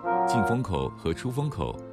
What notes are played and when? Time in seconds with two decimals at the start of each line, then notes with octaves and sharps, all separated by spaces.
0.02 F3
0.06 A#4
0.10 F#3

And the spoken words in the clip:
进风口和出风口